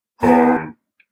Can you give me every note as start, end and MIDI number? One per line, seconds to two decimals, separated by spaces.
0.22 0.51 59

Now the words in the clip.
um,